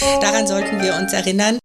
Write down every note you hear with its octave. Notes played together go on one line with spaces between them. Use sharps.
C#4
A4 D#5 F5
G5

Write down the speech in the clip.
Daran sollten wir uns erinnern.